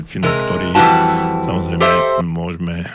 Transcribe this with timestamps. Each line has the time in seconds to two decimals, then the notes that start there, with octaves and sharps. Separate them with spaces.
0.23 C3 G#3 A#4
0.75 F2 E3 G3 C#4 F#4 A5
1.80 G4 A4 C5 D#5 E5